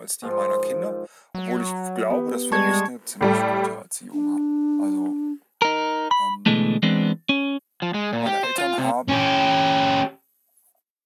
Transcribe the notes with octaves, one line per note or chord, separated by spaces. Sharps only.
G#2 D#3 F3 F4
F#3
B3 G4
G3 G#3 A5 C#6 G#6
A2 G3 A3
D4
D#4 A#4
B5
B2 D3 E3 G#3 A3
E3 G#3 B3 C4 D4
C#4
F3
G#3
A#2
G4
C5
F4
C3
C#4 G4